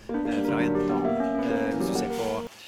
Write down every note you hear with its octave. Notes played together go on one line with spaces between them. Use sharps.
A#3
B3 D4
A#3
D4
G3
D3 A#4
F#3 D4
G4
B3
A#3 E5
C#4
B3 C#4
A#3 A#4
C#4
E3
F#3 G4
G3
A#3 F#5
A#4
A#4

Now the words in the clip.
uh, fra ende til annen. Uh, hvis du ser på